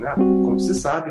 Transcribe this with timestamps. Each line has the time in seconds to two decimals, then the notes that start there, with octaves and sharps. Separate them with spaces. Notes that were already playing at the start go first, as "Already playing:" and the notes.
0.17 G3 C4 F#4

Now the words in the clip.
né? como se sabe,